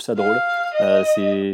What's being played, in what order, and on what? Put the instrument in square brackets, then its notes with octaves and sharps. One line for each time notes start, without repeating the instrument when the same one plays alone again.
[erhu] F5
D#5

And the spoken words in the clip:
ça drôle. Euh, c'est le